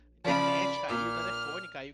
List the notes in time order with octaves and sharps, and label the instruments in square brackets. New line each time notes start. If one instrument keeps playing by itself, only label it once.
[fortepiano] C#3 F3 [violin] D5 B5
[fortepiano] A#2 [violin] F6